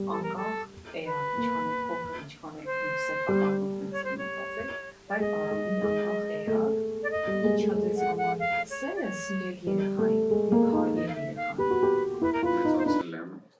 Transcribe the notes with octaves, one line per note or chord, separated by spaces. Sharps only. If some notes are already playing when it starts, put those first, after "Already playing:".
Already playing: G3
A4
A#4
A4
B4
A#3
C5
G3
C#5
C5
C#5
D5
G#3 D#5
G#3
G#3
A3
D5
D#5
G3
G#3
A3
G#3
F#5
F#5
F5
C#5
D5
C#5
G3
A3
G#3
A#3
D#4
D#5
F5
E5
F5
G4 B4
F#4
G4
E4 B4
A#4
F4 B4
D#4
C5
D4 B4